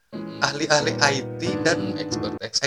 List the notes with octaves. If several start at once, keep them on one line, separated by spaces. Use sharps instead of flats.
E3 G#3 C#4
A#2 G3 B3 D#4
G#2 D#3 G#3 B3 D4
G#2 E3 A3 D4 F#4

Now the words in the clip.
ahli-ahli IT dan Hmm, expert expert.